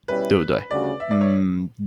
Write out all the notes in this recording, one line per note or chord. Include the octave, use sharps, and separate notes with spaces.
B2 G3 C#4 E4 B4
D2 C#3 G3 C#4 F#4 D5
E5
D5
C#5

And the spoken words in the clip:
对不对？嗯，